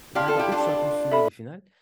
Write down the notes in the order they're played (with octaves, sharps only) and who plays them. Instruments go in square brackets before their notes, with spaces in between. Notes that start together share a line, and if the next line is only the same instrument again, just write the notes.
[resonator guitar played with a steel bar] E4 G4 [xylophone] D5 F5 A5 C6 F6
[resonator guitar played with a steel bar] F4 A4
E4 G4
D4 F4
[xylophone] A4 E5 B5